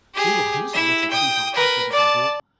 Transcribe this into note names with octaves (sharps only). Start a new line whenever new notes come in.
G4 G#4
E4 E5
G5 D#6
A#4 B4
D5 A5